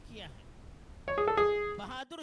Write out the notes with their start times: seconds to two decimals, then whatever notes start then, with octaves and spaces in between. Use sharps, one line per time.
1.08 C#5
1.18 G#4
1.28 A4
1.37 G#4